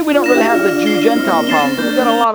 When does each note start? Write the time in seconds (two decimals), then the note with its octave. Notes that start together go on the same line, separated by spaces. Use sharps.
0.13 D4 F4
0.24 A#6 E7
0.34 E4 G4
0.54 D4 F4 F6
0.86 C7 G7
1.16 C4 E4 F6
1.32 A#3 D4
1.43 D4
1.47 C4 A6 C7 E7 G7
1.63 C4
1.78 A#3 D4 G6
2.00 A#3
2.09 C4 G7